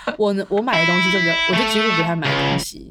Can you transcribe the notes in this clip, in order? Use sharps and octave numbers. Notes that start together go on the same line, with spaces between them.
E4
A3 A4
C#2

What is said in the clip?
我呢，我买的东西就比较，我就几乎不太买东西。